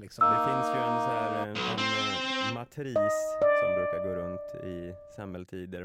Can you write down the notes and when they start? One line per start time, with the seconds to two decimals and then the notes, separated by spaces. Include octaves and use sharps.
0.21 A#3 D#4 E6
1.55 B1
1.78 C4
2.96 D#5
3.42 D5